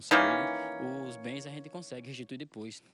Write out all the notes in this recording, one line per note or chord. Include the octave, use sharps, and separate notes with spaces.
D#3 E3 A#3 C#4